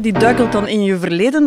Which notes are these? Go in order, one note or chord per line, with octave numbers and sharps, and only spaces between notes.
E2 B2 G3 A#3 D#4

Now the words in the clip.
Die duikelt dan in je verleden.